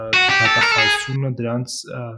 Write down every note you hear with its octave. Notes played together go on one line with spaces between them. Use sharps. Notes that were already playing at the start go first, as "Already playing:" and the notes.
F#4
G4
A4
A#4
A4
G#4